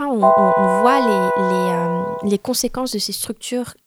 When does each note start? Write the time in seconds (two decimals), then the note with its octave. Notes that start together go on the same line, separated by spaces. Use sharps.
0.22 B4 E5 G5 C6